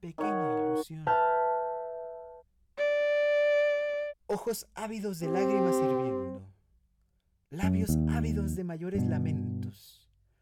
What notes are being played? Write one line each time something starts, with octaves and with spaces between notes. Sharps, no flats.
D#3 C#5 F#5
B4 E5 A5 F6 G6
D5
C4 G4
F#2
D#2
G2 B2